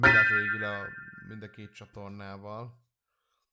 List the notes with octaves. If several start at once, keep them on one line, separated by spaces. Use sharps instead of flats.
F6 G6 A6 B6 D#7